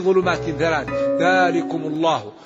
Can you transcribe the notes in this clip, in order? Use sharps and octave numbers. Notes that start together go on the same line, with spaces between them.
B1
C4 C#4 B4 D#6 A6
F#4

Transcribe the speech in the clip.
ظلمات ثلاث. ذلكم الله